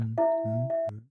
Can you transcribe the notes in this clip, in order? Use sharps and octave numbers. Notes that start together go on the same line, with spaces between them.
E4 E5
E5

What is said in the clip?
Mm. Mm.